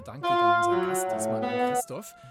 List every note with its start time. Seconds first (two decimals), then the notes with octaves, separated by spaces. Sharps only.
0.23 F4
0.72 F#3
1.10 A2
1.42 B3